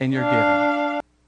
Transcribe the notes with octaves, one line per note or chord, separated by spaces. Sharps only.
D4 F5